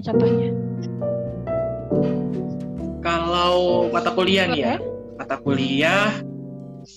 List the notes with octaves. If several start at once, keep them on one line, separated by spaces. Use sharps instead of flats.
B2 F#3 A#3 A#4
D5
E5
D3 F#3 B3 D5
F#4
E4
A#2 A#3 D5
C#5
B4
C#3 F#3 B3
D5